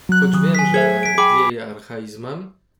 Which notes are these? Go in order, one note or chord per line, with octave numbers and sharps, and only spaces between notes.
F#3 F#6
D#3 D#6
G#5 B6
G#4 C5 E5 G#6
B6 D7
G#4 G5 B5 D6